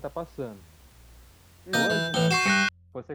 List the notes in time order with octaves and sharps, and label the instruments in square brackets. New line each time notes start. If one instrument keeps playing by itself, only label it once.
[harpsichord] A#3 D#5 [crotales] G6
[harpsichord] E3
[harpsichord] A2 E3 [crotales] G7
[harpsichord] F#4 [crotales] C#6 C7 E7
[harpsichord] G2 [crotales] F#6 A#6 C#7